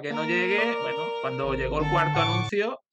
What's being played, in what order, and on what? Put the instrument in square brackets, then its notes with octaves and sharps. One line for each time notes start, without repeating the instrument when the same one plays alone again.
[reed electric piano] A#3 [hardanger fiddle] A#4
[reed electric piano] D5
[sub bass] G#1
[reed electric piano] D3 [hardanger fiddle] A4
[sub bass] A2 [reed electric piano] F#5 [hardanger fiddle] C#6 D6